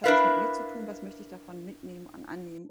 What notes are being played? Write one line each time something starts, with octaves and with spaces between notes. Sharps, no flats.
D4 E4 A#4 B4 E5 F5